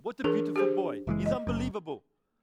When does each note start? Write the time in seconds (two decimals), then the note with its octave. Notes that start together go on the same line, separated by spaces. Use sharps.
0.24 E3 D4 G#4 A#4
0.56 G4 G#4 C5
1.07 F#1 E3 G#3
1.26 D#5
1.47 F#1 F#2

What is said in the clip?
What a beautiful boy. He's unbelievable.